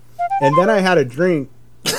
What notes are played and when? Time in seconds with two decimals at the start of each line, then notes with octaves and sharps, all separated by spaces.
0.19 F5
0.30 G5
0.41 A5
0.52 C6
0.63 D5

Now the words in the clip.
And then I had a drink,